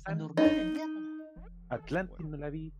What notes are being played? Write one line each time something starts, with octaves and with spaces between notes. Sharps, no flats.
D#4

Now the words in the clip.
Normal de mierda. Atlantis no la vi.